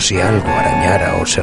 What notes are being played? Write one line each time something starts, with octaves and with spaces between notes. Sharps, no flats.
C3 A#3 C#4 G4
C#5 F#5 G#5 A5